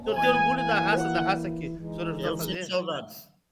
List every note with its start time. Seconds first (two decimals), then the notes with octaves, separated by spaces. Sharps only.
0.14 E3 A#3 E4 G#5
0.56 G#5
0.97 F#5
1.79 E3 G#3 D#4